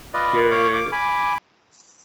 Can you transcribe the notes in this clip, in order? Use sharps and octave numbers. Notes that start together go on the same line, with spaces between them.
F4 B4 D5 D#5
C#5 F5 D6
D6
G#5 B5 D6